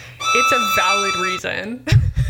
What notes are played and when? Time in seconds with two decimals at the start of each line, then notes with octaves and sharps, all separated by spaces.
0.21 D6 E6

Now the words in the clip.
It's a valid reason.